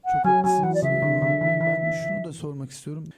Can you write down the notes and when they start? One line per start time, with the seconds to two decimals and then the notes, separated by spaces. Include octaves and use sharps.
0.05 F#5
0.24 F#3 G#5
0.44 F#3 G#5
0.63 E3 F#5
0.74 D5
0.82 C#3 E5
1.02 D3
1.22 D3
1.41 E3
1.60 E3